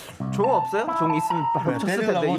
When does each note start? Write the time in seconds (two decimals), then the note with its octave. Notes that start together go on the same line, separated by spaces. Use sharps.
0.20 C2
0.44 A5
0.87 E4
1.10 A5
1.30 A#5
1.68 C#4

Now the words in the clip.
종 없어요? 종 있으면 바로 네, 쳤을 텐데.